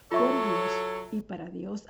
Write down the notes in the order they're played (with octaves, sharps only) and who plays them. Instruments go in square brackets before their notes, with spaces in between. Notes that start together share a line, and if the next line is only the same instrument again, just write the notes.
[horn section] F#3 A4 C#5 [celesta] F4 E5 C#6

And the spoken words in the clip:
por Dios y para Dios.